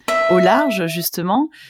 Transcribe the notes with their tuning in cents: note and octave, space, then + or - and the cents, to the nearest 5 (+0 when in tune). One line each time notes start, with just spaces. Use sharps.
E5 +0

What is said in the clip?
au large justement,